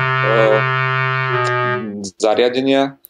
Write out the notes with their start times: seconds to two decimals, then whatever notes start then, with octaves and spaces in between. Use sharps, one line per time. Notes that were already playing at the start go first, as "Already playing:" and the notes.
Already playing: C3
0.49 C3
1.31 B2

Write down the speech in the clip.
uh, zariadenia.